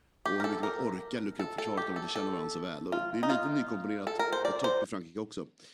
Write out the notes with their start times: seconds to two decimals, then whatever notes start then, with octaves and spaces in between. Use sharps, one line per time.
0.25 G4
0.40 A#4
0.44 A4
0.63 A#4
1.39 A4
1.58 A4
1.77 G4
1.96 A4
2.15 A4
2.92 F4
3.23 D#4
3.30 F4
4.07 A4
4.19 A#4
4.33 C5
4.45 D5
4.64 C5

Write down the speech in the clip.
Och hur mycket man orkar luckra upp försvaret om man inte känner varandra så väl. Och det är lite nykomponerat på topp i Frankrike också.